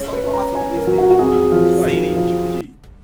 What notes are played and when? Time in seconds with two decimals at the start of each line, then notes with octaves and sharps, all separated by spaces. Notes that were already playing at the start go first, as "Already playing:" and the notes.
Already playing: C#4 C#5
0.13 B4
0.24 C#4
0.33 A#5
0.55 C#4 G#5
0.77 A#4
0.87 F#3
0.98 F#4
1.10 F#4
1.19 F2 G#4
1.52 F3
1.83 F3
2.16 F3